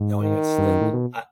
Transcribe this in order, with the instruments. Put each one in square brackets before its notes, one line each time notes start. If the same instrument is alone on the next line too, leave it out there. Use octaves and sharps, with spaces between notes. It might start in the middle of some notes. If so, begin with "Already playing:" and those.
Already playing: [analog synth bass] G#2
[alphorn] D#3
[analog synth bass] G2
F#2
A2
B2